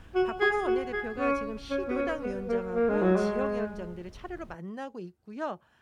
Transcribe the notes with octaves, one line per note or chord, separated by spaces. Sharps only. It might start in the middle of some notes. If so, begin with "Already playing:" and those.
F#4
G#4
F#4
G#4
C#4
C#4
B3
C#4
B3
A#3
A#3
G#3
F#3
G#3